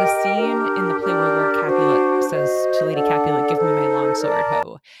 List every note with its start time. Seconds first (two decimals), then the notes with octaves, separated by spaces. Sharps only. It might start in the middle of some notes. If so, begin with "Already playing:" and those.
Already playing: G4 A#4 D#5 G5
0.35 D4 G4 A#4
1.00 D4 G4 A#4 D5
1.64 D4 F#4 C5
2.28 F#4 C5 D#5
2.92 D4 A4 D5 F#5
3.56 D#4 A4 C5
4.20 A#4 D5 A5